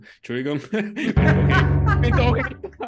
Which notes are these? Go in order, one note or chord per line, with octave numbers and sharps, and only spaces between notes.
C#2 F#2 D3 F#3